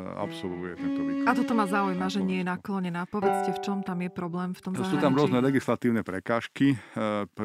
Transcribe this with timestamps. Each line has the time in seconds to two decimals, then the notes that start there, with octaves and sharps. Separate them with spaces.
0.19 E3
0.76 C#4
3.22 G3 F#5
4.92 D3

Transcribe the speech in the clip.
absolvuje tento výkon. A toto ma zaujíma, že nie je naklonená. Povedzte, v čom tam je problém v tom zahraničí? Sú tam rôzne legislatívne prekážky, eh,